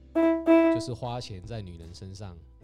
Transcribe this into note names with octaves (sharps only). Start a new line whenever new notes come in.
E4
E4